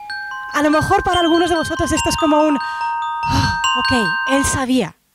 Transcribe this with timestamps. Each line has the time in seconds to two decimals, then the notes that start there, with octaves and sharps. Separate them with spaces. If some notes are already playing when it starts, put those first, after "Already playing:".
Already playing: G#5
0.10 G6
0.31 C6
0.51 G6
0.73 G6
0.93 C6
1.13 C6 G7
1.34 G6
1.56 G6
1.77 C6
1.97 A#5 F7
2.18 D#6
2.40 A#5
2.61 G6
2.81 A#5
3.02 D#6
3.23 A#5
3.43 G6
3.64 C6 F7
3.85 G6
4.05 G6
4.27 C6